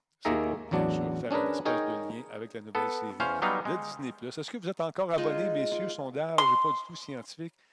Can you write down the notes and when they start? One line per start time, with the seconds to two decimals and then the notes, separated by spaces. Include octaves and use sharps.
0.25 D#2 D#3 A#3 G#4 E5 A#5
0.71 A1 E2 F#3 D4
1.31 C#4 D4 G#4 A#4 B4
1.65 D#4 G#4 A#4 C#5 D#5 G5
2.75 B3 A4
3.20 E2 C#4 C5 F5
3.42 F#3 G3 B3 D#4 F5
3.65 G#3
5.18 G#3 D#4 F4 G#4
5.72 F4
6.38 C6